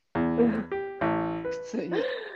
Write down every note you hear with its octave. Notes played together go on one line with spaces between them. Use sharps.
E2
G4
A1
B4